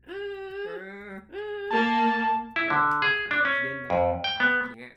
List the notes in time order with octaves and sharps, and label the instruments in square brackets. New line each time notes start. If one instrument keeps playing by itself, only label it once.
[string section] A#3 [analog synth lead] A5
[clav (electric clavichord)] E4
D3
G#4
D4
C#4
F2
G5
B3